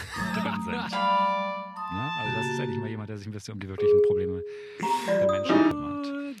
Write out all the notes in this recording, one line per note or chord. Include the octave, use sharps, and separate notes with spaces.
F#3 A3 A#5 D#6
G3 D5 F5 B5
A5 C6 D#6
C#3 A#3 F#4 G4
G#4
G4 A#5
F4 D5
D#6
E3 G3 D#4